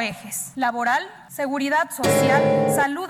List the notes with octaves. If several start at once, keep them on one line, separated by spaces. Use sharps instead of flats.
A2 D3 D#3 G#3 C4